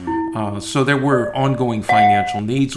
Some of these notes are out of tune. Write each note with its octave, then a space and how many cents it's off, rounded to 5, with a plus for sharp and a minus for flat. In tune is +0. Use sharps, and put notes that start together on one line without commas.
E4 -20
D5 +20
F#5 -30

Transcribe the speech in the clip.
Uh, so there were ongoing financial needs.